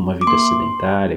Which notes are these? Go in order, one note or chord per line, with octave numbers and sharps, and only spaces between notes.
D6
A#3 C6